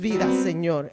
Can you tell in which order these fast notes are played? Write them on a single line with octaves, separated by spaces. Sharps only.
F#3 G3 C4 B3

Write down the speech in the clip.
vidas, Señor.